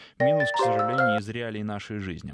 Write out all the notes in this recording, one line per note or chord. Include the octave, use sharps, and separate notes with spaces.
A#4 D5 G5 A#6
A6
A#5
G4 C5 F5 C6
E6
E6
C5 F5 F6